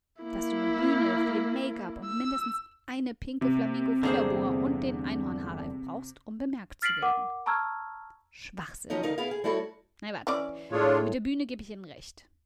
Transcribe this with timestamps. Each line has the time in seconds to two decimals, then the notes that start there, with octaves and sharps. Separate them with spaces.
0.23 A#3 E4
2.05 E6
3.41 C3
4.03 E2 G2 D3 A#3 G#4 C5
6.82 F6 A6 B6 C7 D7 F#7
7.02 A#4 F#5 D6
7.46 A5 A#5 C#6 E6 F6 G#6
8.90 D#3 F3 F#3 C#4 D#4
9.03 D2 D#4 A#4 F5
9.18 B3 E4 G#4 F5
9.31 G#4
9.44 G3 A3 E4 F#4 A4 C#5
10.27 E3 C#4 D5
10.72 A2 D4 F4 G#4 C#5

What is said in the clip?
Dass du eine Bühne, viel Make-up und mindestens eine pinke Flamingo-Federboa und den Einhornhaarreif brauchst, um bemerkt zu werden. Schwachsinn. Na warte, mit der Bühne gebe ich Ihnen recht.